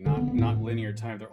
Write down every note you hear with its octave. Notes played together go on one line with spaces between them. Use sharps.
D3
B3
B3
A2